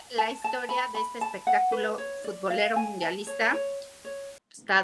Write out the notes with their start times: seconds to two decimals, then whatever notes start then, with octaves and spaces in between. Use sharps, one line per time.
0.18 A5
0.44 A5
0.69 B5
0.95 B5
1.21 A5
1.47 F#5
1.72 B4
1.98 C#5
2.24 D5
2.50 F5
2.76 G#5
3.02 A5
3.27 C#5
3.54 C#5
4.05 C#5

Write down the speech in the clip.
la historia de este espectáculo futbolero mundialista está